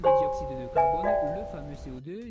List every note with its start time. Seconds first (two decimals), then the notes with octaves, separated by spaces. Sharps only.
0.04 G4 C5 C#5 G#5 C6
0.76 B4 E5 G#5
1.04 F#4 D5 E5 G5